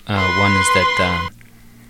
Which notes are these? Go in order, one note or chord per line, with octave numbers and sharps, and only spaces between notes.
B4 C6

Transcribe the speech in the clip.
Uh, one is that, um,